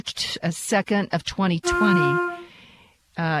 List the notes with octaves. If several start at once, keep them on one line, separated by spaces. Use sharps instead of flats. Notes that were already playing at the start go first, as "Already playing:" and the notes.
F4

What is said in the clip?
t- 2nd uh, of 2020 uh,